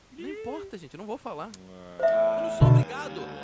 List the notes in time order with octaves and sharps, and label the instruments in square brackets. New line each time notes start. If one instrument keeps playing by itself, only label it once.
[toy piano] C5 E5
[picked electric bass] B2 D3